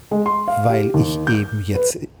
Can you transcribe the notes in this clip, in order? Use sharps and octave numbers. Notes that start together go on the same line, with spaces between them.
G#3
C6
F5
G4
D#2
G6
B4